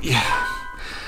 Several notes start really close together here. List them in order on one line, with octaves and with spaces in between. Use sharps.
C6 G6 B5 F#6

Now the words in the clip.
Yeah,